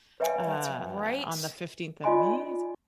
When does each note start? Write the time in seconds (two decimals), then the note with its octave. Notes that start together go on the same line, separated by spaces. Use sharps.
0.20 B4 C#5 E5 F5 G5 G#5
2.04 D#4 F4 D5 D#5 G#5 C6